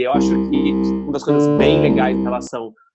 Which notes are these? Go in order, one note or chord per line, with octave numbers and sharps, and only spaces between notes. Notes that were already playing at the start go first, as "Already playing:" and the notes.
C2
C2
D3
D2
C2